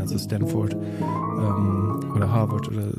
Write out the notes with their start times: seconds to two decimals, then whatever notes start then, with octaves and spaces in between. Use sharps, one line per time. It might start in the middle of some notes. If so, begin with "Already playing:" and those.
Already playing: G#1 G2
0.10 G#1
0.41 E3
0.70 G#2
1.00 A1 A#5
1.08 B5
1.15 C6
1.22 C#6
1.29 A3 D6
1.50 D#6
1.60 F3
1.69 D6
1.90 C#3 C#6
2.10 C#6
2.20 C#2
2.30 C#6
2.49 A3 C6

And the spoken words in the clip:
also Stanford ähm, oder Harvard oder